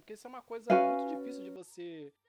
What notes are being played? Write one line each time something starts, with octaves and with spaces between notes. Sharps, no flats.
C#4 F#4 B4 F5 G#5